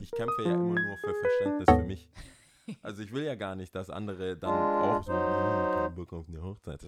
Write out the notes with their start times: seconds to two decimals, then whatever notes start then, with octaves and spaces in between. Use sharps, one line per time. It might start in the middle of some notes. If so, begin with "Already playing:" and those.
0.13 A#4
0.28 D#6
0.45 F3
0.77 G#6
1.04 G#4
1.25 B4
1.46 D4
1.68 D#2 G#2 B3 A4 C#5 A#6
4.45 G#3 D4 F4
5.08 F#3 D#4 C5